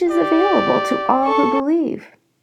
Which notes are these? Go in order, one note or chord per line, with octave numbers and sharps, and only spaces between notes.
G4 D5
A4 C#6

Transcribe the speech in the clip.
is available to all who believe.